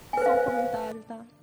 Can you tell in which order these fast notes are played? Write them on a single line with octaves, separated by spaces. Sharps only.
G#5 B4 C5 F5